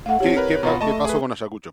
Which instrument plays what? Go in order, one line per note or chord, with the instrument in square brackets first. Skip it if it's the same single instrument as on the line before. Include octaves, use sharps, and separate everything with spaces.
[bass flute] A3 [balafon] F5 F#5
[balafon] C4 E4 G4 [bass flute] C#5
[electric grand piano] A#4 B4
[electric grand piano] B2 F4 F#4 [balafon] A#5 B5
[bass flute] A3 [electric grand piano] D#5 A5 C#6
[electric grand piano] G#4 B4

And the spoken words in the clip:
¿qué, qué, pasó con Ayacucho?